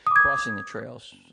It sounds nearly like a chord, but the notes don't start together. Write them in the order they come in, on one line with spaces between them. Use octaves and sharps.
D#6 D6 G#6